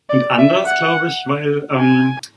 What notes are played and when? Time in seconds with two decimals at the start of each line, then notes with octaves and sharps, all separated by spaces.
0.10 D5
0.38 E5
0.66 F#5
1.79 G#5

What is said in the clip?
Und anders, glaube ich, weil ähm,